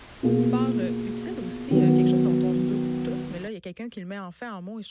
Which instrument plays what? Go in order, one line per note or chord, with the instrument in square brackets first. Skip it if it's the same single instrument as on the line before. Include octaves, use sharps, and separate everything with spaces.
[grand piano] B2 A#3 F4 G#4
D#3 F#3 B3